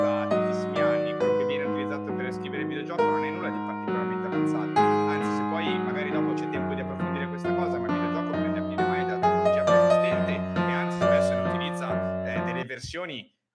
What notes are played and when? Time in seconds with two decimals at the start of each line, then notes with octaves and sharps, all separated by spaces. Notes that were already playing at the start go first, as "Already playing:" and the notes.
Already playing: G#2 D5
0.31 F#3 D#5
0.75 D#3 D5
1.20 G#2 B4
1.65 G#2
2.09 F#3
2.54 D#3
2.98 G#2 A#4
3.43 G#2
3.88 F#3
4.32 D#3
4.76 G#2 G#4
5.21 G#2
5.66 F#3
6.11 D#3
6.55 F#2
7.00 F3
7.44 F#2 F4
7.89 F3 D4
8.33 F#2 D#4
8.78 F3 F#4
9.22 F#2 G#4
9.45 D#5
9.67 F3 D5
9.90 D#5
10.11 F#2
10.56 F3
11.01 F#2 D5
11.45 F3
11.90 F#2
12.36 F3